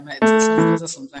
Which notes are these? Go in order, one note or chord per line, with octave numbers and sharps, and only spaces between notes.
A3
E3